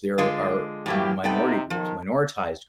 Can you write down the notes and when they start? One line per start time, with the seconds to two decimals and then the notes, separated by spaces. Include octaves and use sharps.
0.18 D3 G#3 F4
0.86 A2 E3 F#3 A#3 G4
1.24 C3 A3 B3 D#4 G5
1.70 B1 D#3 F3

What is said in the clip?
there are minority groups, minoritized